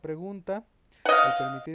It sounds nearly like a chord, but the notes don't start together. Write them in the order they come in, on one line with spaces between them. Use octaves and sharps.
F#5 D#5 F5